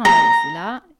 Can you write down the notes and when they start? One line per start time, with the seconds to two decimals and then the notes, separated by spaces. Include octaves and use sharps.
0.05 A#5